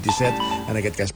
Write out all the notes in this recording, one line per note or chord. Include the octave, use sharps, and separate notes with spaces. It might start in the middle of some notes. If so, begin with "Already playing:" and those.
A5
A2 G3 C#4 A5
B5
A5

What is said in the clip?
17, en aquest cas